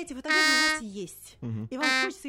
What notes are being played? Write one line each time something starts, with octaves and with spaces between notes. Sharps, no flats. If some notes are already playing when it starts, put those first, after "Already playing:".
D#4
C4